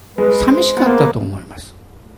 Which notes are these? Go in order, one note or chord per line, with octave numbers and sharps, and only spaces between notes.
G#3 B4
C5
B3
A#3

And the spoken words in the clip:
寂しかったと思います。